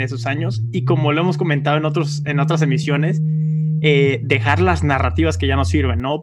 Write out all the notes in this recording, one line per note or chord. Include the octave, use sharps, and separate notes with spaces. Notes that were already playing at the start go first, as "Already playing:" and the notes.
Already playing: A#2
B2
A2
A#2
B2
C3
D3
D3
D#3
D#3
D#3
A#2
A2
G2
E2
F#2
F2
E2
F2
F2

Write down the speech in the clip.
esos años y como lo hemos comentado en, otros, en otras emisiones, eh, dejar las narrativas que ya no sirven, ¿no?